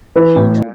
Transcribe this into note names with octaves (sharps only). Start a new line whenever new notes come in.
E3 B4
A2